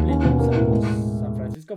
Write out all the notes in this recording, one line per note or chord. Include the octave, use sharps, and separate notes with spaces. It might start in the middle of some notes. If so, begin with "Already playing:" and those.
Already playing: D#2
C#4
B2
A#3
A2
G#3